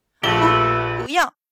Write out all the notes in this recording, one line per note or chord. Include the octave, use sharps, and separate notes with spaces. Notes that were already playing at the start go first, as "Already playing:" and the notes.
A#1 A3 F4 G4 A4 B4 G7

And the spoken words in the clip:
：“不，不要，